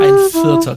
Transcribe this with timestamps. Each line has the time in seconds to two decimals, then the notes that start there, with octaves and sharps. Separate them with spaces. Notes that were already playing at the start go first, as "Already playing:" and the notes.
Already playing: G4
0.34 E4